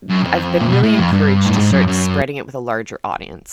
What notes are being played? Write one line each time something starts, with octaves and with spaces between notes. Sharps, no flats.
F#2
F2
A#2
B2
A2
F2
G2
A2
G#2
F#2
F#2